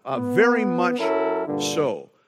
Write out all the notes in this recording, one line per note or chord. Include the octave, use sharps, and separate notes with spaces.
B3
F#2 F#3 C#4 E4 A4 A#4
G2 A#2 D3